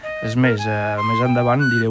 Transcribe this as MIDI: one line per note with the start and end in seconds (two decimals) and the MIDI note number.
0.03 0.32 75
0.42 0.57 70
0.58 0.93 80
0.97 1.21 84
1.24 1.55 79
1.59 1.80 90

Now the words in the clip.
És més, eh, més endavant diré